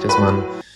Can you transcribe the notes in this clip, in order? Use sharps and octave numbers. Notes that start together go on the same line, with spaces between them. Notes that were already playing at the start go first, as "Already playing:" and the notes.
Already playing: A2 F#3
B4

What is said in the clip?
dass man,